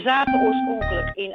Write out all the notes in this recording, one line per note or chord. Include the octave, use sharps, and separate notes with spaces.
B3 C4 G5
D1 D#5 A#6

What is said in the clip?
zaten oorspronkelijk in